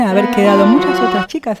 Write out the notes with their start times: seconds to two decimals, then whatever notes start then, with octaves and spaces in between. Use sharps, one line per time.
0.11 A#3 B3
0.44 D4 F4
0.78 F#3 F#4